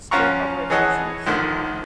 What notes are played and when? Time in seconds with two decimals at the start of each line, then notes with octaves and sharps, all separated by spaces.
0.11 F3 C#4 F4 F#5 A#5 C#6
0.70 E3 G#4 C#5 D#5 F#5 A5
1.26 A#1 D3 D#3 F3